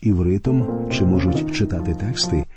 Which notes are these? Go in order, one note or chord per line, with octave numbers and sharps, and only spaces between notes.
A3
C4
A#2 A#3
C3 C4
C#3 C#4
F4
D#3 D#4
F3 F4
F3 F4